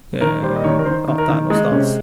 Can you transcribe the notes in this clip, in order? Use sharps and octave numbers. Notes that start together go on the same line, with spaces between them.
D#3 A#4
G3 C5
D#5
D#3 C#5
A#4
D#3 C5
D#3
A#4
D#3
G#3 D#4
C3 C#4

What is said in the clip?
Ehm, ja, där någonstans.